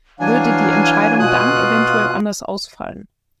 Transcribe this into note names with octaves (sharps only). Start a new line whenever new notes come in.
E3 F#3 D4 F5 G#5
B2 F4 D#6 F#6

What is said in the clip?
würde die Entscheidung dann eventuell anders ausfallen.